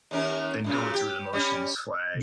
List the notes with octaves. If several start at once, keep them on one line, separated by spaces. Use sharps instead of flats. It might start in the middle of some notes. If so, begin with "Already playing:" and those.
D#2 C#4 A#4
F#2 A#2 C#3
G4
G3 C#4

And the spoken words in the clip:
than going through the motions flag.